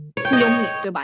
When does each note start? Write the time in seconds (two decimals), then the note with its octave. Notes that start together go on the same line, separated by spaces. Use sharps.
0.17 C#5
0.25 G5
0.33 D#5
0.41 C#5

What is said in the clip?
雇佣你，对吧？